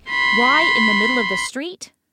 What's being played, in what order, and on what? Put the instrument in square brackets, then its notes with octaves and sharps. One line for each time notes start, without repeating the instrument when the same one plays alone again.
[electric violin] B5 C6